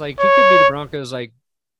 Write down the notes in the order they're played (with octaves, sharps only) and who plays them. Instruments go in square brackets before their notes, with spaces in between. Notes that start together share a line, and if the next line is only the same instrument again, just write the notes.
[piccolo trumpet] C#5